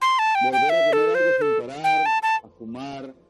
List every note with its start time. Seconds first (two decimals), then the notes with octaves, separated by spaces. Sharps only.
0.01 C6
0.19 A5
0.35 G5
0.53 G5
0.69 E5
0.93 A4
1.15 C5
1.38 C5
1.41 A4
1.84 G5
2.06 A5
2.23 A5